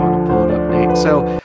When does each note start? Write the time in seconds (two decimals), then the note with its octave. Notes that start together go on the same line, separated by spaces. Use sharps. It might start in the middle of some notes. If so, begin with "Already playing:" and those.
Already playing: D2 D3 F3
0.29 D2 C5
0.50 D5
0.69 D3 F3 C5
0.89 B4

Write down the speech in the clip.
want to pull it up, Nate. So